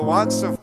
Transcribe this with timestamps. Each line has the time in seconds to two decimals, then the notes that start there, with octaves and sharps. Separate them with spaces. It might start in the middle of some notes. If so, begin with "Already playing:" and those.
0.01 A2 F3 D#4
0.25 C4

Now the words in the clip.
works of